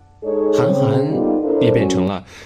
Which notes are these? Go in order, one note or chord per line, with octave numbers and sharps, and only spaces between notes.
G#3 D#4 G#4 A4 C#5
C#3 C4
G3 A#3 B3 D#4 F4 A4
D4 E4 A4 A#4 C5
F#3 C#4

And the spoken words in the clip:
韩寒也变成了